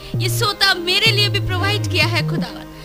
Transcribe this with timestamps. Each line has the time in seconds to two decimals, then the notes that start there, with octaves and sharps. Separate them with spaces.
0.14 A#2
1.06 A#2
1.29 A2
1.51 G2
1.69 A2
1.86 G2
2.02 A2
2.20 D#3
2.38 F3